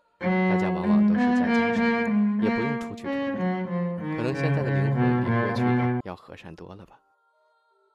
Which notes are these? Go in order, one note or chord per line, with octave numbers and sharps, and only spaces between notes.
F#3
G#3
B3
A#3
A#3
G#3
A#3
C#4
F#3
F3
D#3
C#3
C#3
B2
A#2
B2